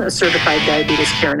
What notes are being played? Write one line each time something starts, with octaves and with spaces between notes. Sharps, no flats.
F#2
G2
G2
A2
A2
A2
G2